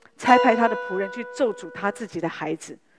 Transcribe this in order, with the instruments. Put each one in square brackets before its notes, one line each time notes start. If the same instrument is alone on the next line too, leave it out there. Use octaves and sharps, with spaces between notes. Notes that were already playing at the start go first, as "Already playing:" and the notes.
[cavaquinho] B4 F5 B5